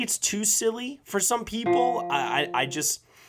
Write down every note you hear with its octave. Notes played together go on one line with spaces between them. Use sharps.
F3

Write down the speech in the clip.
it's too silly for some people. I, I, I just,